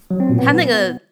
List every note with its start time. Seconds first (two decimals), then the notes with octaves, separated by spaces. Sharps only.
0.11 F#3
0.20 C4
0.29 A#2
0.39 B3